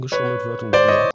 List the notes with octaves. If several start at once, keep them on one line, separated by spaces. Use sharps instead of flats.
B4 C#5
C5 D5
C#5 D#5